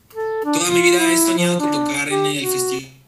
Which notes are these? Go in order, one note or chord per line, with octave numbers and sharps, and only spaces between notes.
A4
D4
F4
E4
F3
D4
G4
F#4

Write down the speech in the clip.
Toda mi vida he soñado con tocar en el festival